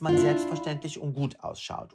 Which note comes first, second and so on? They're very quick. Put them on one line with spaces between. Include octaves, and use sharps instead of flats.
F4 D4 E4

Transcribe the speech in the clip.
man selbstverständlich und gut ausschaut.